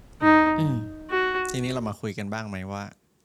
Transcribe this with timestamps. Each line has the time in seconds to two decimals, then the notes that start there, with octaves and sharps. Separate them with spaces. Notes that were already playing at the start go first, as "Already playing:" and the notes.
0.22 D#4
1.10 F#4